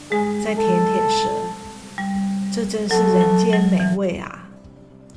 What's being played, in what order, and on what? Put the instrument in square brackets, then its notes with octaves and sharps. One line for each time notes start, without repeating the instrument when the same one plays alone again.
[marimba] G#3 [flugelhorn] G#4
[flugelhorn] A4
[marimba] G3
[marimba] F#3 [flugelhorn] A4
[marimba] F#3
F#3
E3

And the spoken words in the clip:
再舔舔舌，这真是人间美味啊！